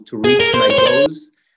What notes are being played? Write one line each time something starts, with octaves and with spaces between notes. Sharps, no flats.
G#4
A#4
C5
C#5
C5
C#5